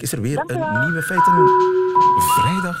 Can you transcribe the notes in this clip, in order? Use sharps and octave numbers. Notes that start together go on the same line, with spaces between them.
F#6
B5
F#4
B5
F7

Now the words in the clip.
is er weer een. Nieuwe Feiten Vrijdag